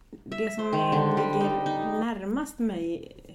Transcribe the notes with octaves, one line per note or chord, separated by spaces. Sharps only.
E5
C5
D#3
D3
G3
D#4
D#4